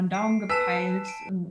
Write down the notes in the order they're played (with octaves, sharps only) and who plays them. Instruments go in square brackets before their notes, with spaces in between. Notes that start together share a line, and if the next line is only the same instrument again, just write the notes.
[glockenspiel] C7 D7
[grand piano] B4 E6 B6 [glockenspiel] G#5 A5 E7
[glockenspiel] A5 D7